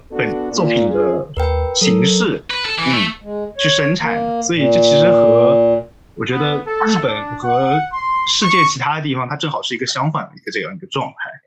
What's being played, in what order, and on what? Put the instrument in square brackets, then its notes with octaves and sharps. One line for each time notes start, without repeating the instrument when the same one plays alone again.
[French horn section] B3 D4 F#4 A4
A#2
F4 G#4
[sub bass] D#2 [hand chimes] A#4 B4 G5
[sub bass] F#3 [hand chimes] A4 A#4
[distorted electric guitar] B4
A4
E3
A3
[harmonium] G#3
C#5
A#3
A#2
[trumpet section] B3
A4
D4
F#5
C6
C#6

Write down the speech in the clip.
本作品的形式，嗯，去生产。所以这其实和我觉得日本和世界其他的地方，它正好是一个相反的一个这样一个状态。